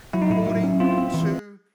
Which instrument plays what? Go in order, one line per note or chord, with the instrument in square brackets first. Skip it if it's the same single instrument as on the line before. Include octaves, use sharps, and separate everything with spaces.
[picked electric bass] F#3 [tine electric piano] E4
[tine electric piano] D#4
[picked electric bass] A2 [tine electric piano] E4
[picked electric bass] F#3
C#4
[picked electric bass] C4 [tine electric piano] F4
[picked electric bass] C4
E3